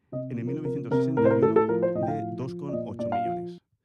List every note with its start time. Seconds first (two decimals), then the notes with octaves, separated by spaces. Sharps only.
0.12 C3 D#5
0.39 F3
0.47 A#4
0.65 C3 A#4
0.91 C3 A#4
1.17 A2 A#4
1.25 C5
1.30 A#4
1.42 A2 A4
1.56 A4
1.68 F3 A#4
1.82 C5
1.95 A2 D#5
2.03 G5
2.08 F5
2.21 F3
2.47 F3
2.69 D5
2.73 A#2 D#5
2.99 A#2 D5
3.12 F5
3.25 F3